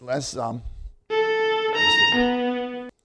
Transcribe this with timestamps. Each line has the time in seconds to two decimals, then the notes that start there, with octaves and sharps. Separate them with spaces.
1.11 A4
1.75 A#5
2.15 B3